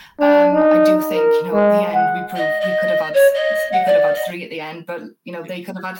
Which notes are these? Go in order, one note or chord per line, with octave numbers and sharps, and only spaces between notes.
D4
D#4
A#4
G#3
F#5
D#5
D#5
C#5
D#5
F#5
D5
D#5